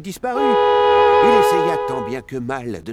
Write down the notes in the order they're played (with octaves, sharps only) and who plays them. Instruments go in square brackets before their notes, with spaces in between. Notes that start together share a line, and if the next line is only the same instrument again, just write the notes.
[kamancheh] G#4 B4